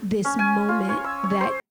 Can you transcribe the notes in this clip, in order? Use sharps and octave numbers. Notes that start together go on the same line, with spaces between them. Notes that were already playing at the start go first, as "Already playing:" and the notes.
C#4
G#5
F4
C#5
E6
C#5
C5